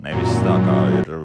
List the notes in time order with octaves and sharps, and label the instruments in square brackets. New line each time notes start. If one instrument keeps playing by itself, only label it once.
[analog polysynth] G#1 F#2 A#2 F#3